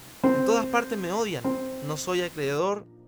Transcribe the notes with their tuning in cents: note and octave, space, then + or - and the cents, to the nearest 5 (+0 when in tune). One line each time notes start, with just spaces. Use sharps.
C4 -5
C4 +0